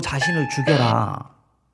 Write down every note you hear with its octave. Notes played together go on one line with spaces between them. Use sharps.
G#5 A5
E2 D5